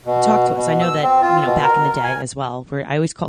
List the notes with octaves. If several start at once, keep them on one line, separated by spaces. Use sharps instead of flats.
B2
B2
E6
C4
F4
B2
A#4
G#5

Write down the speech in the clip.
talk to us. I know that, you know, back in the day as well, where I always call